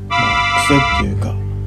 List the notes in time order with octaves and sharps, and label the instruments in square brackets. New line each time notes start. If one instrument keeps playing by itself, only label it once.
[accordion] F5 B5 D6 E6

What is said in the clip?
まあ、癖っていうか